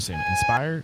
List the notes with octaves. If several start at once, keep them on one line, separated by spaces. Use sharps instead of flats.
G#5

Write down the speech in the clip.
statement: inspire,